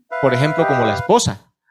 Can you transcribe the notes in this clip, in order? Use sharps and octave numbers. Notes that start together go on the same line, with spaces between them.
B4 E5 F5
G4 D#5 G5